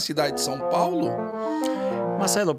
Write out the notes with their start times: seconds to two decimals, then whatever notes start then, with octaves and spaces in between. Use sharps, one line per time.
0.16 C#2
0.31 B3
0.45 B3
0.59 F3
0.74 F3
0.88 F3
1.02 A#2
1.17 A3
1.31 A3
1.46 D#4
1.60 C4
1.75 G3
1.89 A#2
2.04 F3
2.18 A#2